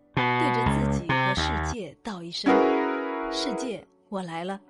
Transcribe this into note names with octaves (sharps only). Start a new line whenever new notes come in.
B2
C#2
C3
D#2
C#4 E4 F#4 G#4 A#4 B4